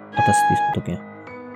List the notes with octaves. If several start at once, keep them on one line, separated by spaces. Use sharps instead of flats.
G#5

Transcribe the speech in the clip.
atas untuknya.